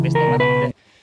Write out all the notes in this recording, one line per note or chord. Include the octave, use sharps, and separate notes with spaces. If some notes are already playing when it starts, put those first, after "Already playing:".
Already playing: C#2 E3
A#4
B2
B4